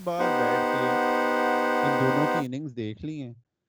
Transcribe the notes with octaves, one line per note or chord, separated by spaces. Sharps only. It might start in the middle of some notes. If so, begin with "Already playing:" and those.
B3 D#4 G4 C5 F#5